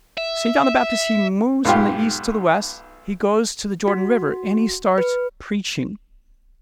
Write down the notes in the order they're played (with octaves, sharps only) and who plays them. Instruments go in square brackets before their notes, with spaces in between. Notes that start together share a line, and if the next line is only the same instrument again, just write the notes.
[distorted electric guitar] E5
[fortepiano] B1 G#2 F4 G4
[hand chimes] F#4
B4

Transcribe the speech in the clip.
St. John the Baptist, he moves from the east to the west. He goes to the Jordan River and he starts preaching.